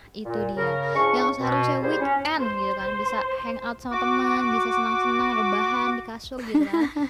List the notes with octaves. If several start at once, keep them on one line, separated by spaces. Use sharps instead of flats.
A#2
C#3 A#4
F3 G#3 C#4 D4 C#6
B2
A#2 C#3 G3 E4 C5
C#4
C5
F#4 D6